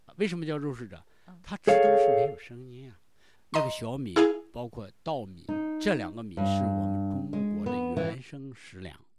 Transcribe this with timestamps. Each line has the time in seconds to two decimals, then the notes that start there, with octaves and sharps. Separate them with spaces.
1.67 G#4 A4 C#5 F5
3.54 D#5 A#5 C6
4.16 E4 G#4 F5 G#5
5.49 D#4
6.37 G2
7.33 G#3
7.66 B3
7.97 E3